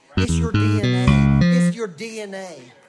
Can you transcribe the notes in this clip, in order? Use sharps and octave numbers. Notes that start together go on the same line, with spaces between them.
F#2
E2
G#2
B2
C#2
F3